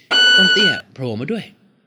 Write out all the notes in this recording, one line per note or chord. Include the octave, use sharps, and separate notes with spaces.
F#6